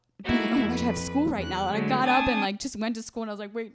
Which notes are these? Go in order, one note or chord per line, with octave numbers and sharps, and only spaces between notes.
A3 A#3 D#4 E4 F#4 G#4
F2 B4
E2 F#6
D3 F#3 G#3 A3
C4 D4 G#5 A5 D#6 G#6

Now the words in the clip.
being like, oh my gosh, I have school right now. And I got up and like just went to school and I was like, wait,